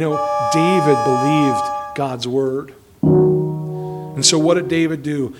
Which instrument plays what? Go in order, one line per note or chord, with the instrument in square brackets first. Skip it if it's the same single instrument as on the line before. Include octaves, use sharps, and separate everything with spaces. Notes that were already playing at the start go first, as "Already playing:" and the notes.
[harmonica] D5 G#5
[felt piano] D#3 F#3